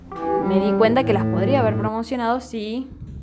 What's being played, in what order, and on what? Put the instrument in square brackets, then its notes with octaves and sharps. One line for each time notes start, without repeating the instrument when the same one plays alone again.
[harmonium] E3 [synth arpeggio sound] G4
[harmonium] G3 [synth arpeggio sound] G4
[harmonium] G3
[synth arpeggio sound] C#4
[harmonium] A2
[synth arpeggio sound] E3
[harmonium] A2
[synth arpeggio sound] A3
F#3
G2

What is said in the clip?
me di cuenta que las podría haber promocionado si